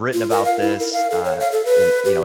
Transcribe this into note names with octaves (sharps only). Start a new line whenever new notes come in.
F4
A#4
F5
E4
A#4
F5
A4
C#5
F5
A4
B4
G4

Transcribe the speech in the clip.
written about this uh, in you know